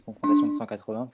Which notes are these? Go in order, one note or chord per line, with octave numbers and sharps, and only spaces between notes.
D4